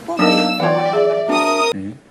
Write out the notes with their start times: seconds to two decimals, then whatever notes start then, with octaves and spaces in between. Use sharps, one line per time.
0.19 F#3 B3 D4 D#4 A#4 D#5 F5 E6
0.60 E3 F4 C#5 D5 F#5 G5
0.93 G#4 E5
1.28 D4 F#4 A#4 D#6